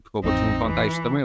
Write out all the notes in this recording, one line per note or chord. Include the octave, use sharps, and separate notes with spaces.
A1 F2 C4 D#4
E3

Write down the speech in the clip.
porque houve aqui um contexto também,